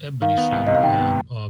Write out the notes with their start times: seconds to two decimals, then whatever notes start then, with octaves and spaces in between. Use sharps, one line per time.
0.22 D#3 F5
0.38 B3
0.52 C2
0.67 C3 D#5
0.75 F5
0.83 D#3 G5
0.99 B3